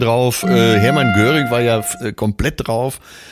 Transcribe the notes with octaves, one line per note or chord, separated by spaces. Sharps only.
F#3 F5 B6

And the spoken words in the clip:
drauf, äh, Hermann Göring war ja äh, komplett drauf.